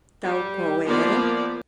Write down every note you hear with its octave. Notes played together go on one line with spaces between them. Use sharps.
G3
F3 A#3 B3 D5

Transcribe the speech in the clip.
tal qual era,